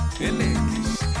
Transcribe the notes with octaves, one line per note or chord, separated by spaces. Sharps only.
D#3 G#3 A3 C4 D#4 F#4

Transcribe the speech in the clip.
elecas,